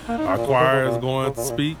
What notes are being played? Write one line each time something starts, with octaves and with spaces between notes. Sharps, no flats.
A#3
D#4
C#4
A#2
C#3
D#3
C#3
A#2
C#3
A#2
C#3
A#2